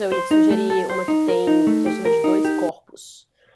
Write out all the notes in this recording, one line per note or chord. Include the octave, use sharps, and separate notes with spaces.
C5
D#4
A3
A4
C5
D#4
A#4
D#4
A3
G4
A#4
D#4
G4